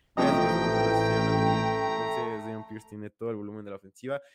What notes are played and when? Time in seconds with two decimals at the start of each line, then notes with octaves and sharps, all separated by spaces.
0.17 A1 C3 F3 A3 D#5 G5 A#5